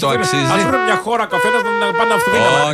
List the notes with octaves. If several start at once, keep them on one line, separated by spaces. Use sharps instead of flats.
F#4
E4
F#4
B4
A#4
A#4
B4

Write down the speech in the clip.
Δεν το αξίζει. Α βρουν μια χώρα καθένας να, να πάνε αυτοδύναμα.